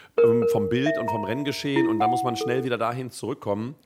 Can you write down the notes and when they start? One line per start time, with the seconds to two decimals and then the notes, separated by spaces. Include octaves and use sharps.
0.18 A#4
0.42 A#4
0.86 E5
1.08 A#5
1.76 E4
2.00 F#5
2.41 A4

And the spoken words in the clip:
ähm, vom Bild und vom Renngeschehen. Und dann muss man schnell wieder dahin zurückkommen.